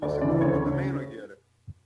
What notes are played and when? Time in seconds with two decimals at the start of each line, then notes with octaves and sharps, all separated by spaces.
0.02 D2 D5
0.21 C#3 E3 D5
0.41 D2 C#5
0.60 C#3